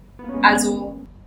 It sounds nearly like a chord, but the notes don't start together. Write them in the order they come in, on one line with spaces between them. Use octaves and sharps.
B3 A#3 C#4 G#3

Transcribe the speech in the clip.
Also,